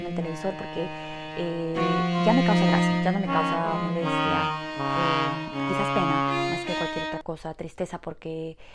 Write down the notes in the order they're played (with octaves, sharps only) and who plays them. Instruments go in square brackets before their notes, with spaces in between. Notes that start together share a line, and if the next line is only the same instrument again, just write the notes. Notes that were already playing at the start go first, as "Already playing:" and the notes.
Already playing: [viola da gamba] F3
D#3
[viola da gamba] F3 [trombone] F#4
[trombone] F4
D#4
[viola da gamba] D#3 [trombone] C#4
[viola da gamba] F3 [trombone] G#3
[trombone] D#3 [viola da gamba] C#4
[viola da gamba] D#4
[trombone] C#3
[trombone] C#3 [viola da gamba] C#4
[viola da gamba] F4
D#4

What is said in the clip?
en el televisor porque eh, ya me causa gracia, ya no me causa molestia, quizás pena, más que cualquier otra cosa, tristeza porque